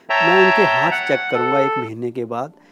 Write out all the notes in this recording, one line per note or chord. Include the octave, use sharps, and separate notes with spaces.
C#5 E5 G5 A5 A#5
F#5
A4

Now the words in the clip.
मैं उनके हाथ चेक करूँगा एक महीने के बाद।